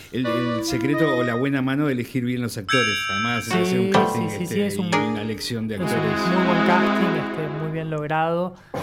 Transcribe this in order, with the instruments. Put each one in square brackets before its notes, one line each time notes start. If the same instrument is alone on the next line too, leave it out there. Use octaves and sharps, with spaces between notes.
[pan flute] E4 [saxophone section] B4 C#5 D5
[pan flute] E4
[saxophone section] F4
D#5
[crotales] E6 G6 G#6 C#7 D7 F7
[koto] A3 F#4
B2 F3 G3 A3
D4 G#4 A#4
[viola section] G#3 C4 E4 F#4 G#4